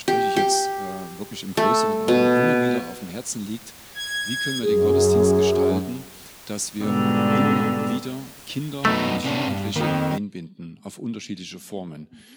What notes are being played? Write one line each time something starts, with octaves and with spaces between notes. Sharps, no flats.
G4
G4
A3
B2
G#6
F#2 G#4
G#2 B2 D3 G3
F#2 F#3 A3 B3 D#4
C3 C#4 D4
G2
F2 D#3 A#3